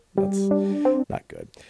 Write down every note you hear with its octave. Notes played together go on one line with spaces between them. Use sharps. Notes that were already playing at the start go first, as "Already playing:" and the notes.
G3
D4
C4